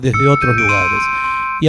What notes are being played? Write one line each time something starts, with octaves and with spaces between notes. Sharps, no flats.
E6 C#7
G6 D#7
D7
C6 D#7
C6
C6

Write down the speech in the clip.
desde otros lugares y